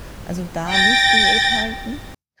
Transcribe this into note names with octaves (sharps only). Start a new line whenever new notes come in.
G5 A6 A#6